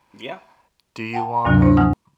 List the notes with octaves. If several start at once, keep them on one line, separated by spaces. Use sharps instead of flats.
F#5 G5 A5
D2 G2 C3 F#3 D4
D4 E4 C5
F3 B3 F#5 G#5 D#6